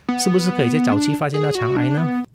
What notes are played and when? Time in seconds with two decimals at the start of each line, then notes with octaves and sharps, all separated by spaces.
0.08 B3
0.92 D4
1.34 G#4
1.55 F#4
1.76 D4
1.97 B3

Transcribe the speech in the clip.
是不是可以在早期发现到肠癌呢？